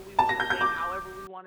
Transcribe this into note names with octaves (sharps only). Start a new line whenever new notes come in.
A5
A#6
G6
G6
D6